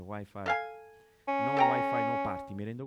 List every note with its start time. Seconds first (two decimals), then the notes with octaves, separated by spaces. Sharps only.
0.46 A4 F5 G#5
1.28 C#4
1.57 A4 G5 A#5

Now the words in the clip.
wifi, no wifi, no party, mi rendo